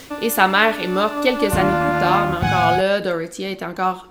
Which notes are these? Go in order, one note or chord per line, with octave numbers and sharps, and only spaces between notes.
D4
D#2 A3 F4
D#2 A2 F#3 F#5 G#5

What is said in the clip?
et sa mère est morte quelques années plus tard, mais encore là, Dorothy était encore